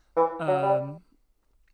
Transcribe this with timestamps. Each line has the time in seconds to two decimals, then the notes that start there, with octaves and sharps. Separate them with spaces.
0.16 E3
0.47 F#3
0.62 G3